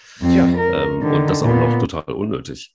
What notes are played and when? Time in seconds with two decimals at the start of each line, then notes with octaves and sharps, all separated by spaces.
0.22 F2 C4
0.57 A#4
1.02 D3 D#3
1.42 A#2 B3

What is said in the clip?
Tja. Ähm, und das auch noch total unnötig.